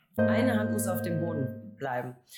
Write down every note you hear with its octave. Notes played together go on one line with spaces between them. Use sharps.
G#2 A3 A#3 C5 D#5 G6